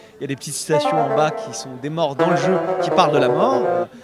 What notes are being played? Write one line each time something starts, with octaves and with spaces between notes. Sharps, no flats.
D4
C4
A#3
A3
E3
F3
F#3
E3
F#3
F3
D#3
D3
B2
B2
A#2
B2
F3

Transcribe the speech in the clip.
Il y a des petites citations en bas qui sont des morts dans le jeu qui parlent de la mort. Euh,